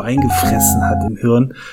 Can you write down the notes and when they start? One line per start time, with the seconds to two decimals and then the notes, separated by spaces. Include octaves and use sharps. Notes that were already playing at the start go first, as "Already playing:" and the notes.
0.18 F2 G#5
0.30 F#5
0.43 C#3 G#3 C4 F5
0.56 G#5
0.69 F2 F#5
0.82 F5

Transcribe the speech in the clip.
eingefressen hat im Hirn.